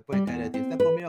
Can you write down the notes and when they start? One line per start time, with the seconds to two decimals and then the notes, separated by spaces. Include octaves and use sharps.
0.12 G3
0.27 E2
0.54 C4
0.80 B4